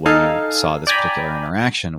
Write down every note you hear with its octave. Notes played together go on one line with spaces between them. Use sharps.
D#4 A4 F5 G#5
D5 G5 G#5 A#5 B5